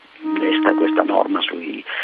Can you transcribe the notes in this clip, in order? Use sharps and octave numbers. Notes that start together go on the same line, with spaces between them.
D#4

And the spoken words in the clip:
desta questa norma sui